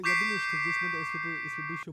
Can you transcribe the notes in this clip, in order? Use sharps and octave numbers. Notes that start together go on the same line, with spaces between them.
C#6 D6 G6 B6 C7 D7